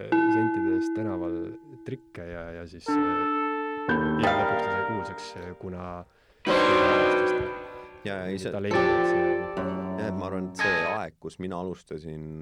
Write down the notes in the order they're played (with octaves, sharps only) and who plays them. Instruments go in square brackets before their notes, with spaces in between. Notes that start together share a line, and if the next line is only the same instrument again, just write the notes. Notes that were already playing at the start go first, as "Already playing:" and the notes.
[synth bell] E4
[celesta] D4 [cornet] A4
[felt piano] D#2 B5 G6
[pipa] G3 F5 [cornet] A#4 [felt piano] D#6
[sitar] B2 F#3 [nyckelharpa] D4 G5 [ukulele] D#4 C5 [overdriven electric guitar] B4 D#5
[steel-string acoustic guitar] F3 G4 [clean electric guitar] A4 D5
[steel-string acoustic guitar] F#2
[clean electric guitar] A4 D#5 G#5